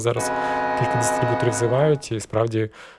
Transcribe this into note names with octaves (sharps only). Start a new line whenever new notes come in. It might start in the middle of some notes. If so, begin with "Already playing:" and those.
F2 C#3 G#3 F#4 B4 D#5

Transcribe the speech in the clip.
Зараз кілька дистриб'юторів займають, і справді